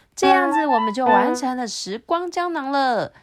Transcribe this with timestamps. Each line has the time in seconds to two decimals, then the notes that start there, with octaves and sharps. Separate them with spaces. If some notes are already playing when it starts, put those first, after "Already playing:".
0.23 C#4 G#5
0.51 A5
0.68 A5
0.78 B5
1.06 B3 A5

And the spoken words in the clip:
：“这样子我们就完成了时光胶囊了。